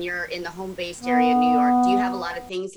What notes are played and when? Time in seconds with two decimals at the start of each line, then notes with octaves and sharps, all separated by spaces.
1.00 B3